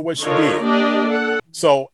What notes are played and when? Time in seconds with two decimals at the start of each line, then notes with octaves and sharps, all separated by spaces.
0.20 D3 D#4 F4 A#4 C#5
0.63 A#3 D4 G4 D5 D#5
1.06 A4 F#5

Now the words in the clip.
what she did. So